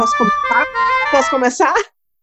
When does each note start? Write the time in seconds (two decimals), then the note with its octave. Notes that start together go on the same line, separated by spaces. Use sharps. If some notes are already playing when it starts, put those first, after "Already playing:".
Already playing: D6
0.13 D5
0.44 C5
0.75 A#4 C6
0.85 A#4
0.90 C5
1.01 A5
1.05 D5 A#5
1.21 E5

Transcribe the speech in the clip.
Posso começar? Posso começar?